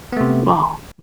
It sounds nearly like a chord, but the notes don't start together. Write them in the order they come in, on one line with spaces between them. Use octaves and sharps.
B3 A3 C3